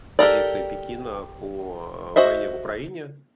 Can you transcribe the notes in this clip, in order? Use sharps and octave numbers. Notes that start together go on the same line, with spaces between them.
G4 A4 A#4 D5
F#4 C5 D#5 E5